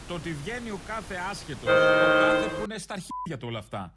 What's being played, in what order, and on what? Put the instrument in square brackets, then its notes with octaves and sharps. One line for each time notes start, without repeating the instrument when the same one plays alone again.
[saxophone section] D#2 A2 C5 [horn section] D#3